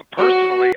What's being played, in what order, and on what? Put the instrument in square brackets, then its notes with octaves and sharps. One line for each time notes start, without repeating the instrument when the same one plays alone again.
[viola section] F#4